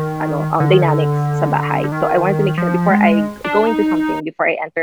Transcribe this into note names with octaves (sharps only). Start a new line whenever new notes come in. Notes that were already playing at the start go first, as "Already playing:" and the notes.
Already playing: D#3
D3
D#3
D3
D3
D#3
F3
G#3
D4
D#4